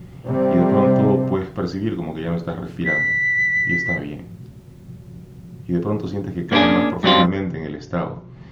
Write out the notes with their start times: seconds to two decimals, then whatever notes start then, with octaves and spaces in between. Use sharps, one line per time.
0.25 C3 G3 C4
2.85 B6
6.52 A#3 B3 C#4 D4 G#4
7.03 G2 F#3 G3 C4 F4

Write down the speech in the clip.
Y de pronto puedes percibir como que ya no estás respirando, y está bien. Y de pronto sientes que caes más profundamente en el estado,